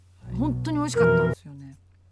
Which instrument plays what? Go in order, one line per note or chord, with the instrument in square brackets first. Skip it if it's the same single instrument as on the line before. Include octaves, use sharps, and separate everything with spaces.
[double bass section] B1
[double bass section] F2 B2 E3 [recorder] A#4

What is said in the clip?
はい。本当に美味しかったんですよね。